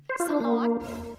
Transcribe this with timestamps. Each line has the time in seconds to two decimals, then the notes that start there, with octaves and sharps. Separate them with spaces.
0.09 C5
0.20 F4
0.30 D4
0.41 A#3